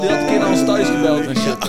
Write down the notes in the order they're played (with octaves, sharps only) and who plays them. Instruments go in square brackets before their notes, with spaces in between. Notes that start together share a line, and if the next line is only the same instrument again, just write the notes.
[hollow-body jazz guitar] D4 F4
C4 E4
D4
C4 E4
E4
B3 D4
A3